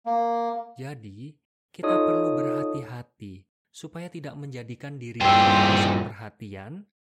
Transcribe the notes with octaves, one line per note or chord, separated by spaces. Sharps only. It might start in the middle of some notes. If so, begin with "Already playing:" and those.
A#3
D#4 F4 A4 C#5 D#5 D#6
G2 A#2 G#4 C5 G5 E6